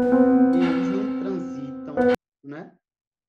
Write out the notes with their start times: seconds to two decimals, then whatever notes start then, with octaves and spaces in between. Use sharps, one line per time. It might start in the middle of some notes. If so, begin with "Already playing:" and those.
Already playing: B3
0.12 C4
1.97 B3